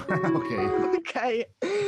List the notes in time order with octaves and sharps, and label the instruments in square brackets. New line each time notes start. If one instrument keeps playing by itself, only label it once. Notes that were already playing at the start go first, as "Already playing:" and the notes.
Already playing: [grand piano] C#4
[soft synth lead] F#4
E4
F#4
[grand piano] F#4 [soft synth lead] G#4
[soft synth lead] E4